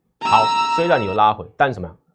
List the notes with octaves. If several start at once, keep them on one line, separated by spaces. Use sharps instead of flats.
A#5 E6